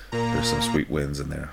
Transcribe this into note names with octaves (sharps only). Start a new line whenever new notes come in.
A#2 A#3 A#5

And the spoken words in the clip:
there's some sweet wins in there.